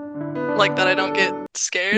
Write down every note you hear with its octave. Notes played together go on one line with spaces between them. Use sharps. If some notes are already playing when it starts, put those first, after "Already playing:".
Already playing: D4
D3
E4
B3
D4
D3
B3
F#3 D4
A4
F#3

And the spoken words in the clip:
like that I don't get scared.